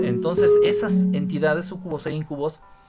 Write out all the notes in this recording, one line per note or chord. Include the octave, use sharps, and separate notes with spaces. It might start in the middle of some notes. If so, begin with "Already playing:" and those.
Already playing: F#3 A3 F#4
G#2 G#4
F#3 A3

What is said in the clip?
Entonces, esas entidades sucubos e incubos